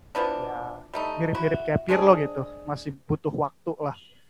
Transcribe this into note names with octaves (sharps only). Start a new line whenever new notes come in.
E3 F3 B3 D4
G3 A3 D#4
E4 F#4
G#3 C4 D4 G#4